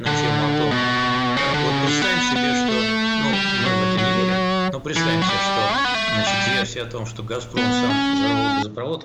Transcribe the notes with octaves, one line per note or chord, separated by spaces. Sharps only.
D3
B2
C#3
D3
C#3
D3
B3
B3
A3
G3
F#3
F#3
E3
F#3
G3
C#4
B3
A3
G3
B3
C#4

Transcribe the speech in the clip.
на тему о том, вот представим себе, что, ну, мы в это не верим, но представим себе, что значит, версия о том, что «Газпром» сам взорвал газопровод,